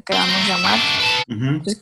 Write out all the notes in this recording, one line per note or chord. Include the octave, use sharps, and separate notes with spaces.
C4
A3 A#4
E5
F#2 D4
B4 A5